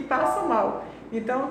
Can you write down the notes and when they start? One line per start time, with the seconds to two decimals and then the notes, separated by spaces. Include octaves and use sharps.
0.21 D#5 F#5 A5 D6